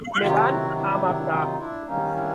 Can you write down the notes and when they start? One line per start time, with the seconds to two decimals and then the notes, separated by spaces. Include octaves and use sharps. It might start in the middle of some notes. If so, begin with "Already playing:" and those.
0.20 C3 D#3 F#3 F4 G4
0.48 E4 F#4
0.76 D4 E4
0.93 D#4
1.03 D4 E4
1.31 D#4 F4
1.59 D4 E4
1.87 D#3 G3 A#3 C#4 D#4
2.14 D4 E4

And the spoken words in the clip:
Me van a matar.